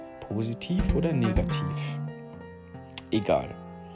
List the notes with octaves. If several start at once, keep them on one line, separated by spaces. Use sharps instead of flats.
F#3
F3
F#3
F3
D3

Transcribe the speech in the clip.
Positiv oder negativ. Egal.